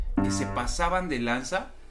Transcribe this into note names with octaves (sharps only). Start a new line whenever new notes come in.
G2